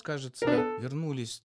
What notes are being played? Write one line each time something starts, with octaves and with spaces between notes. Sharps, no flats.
A#4
D4
B3
A4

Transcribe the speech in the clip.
кажется, вернулись